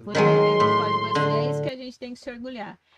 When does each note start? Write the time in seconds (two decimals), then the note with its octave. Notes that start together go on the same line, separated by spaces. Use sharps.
0.15 D#3 F#3 G#3 C6
0.60 A2
1.15 D3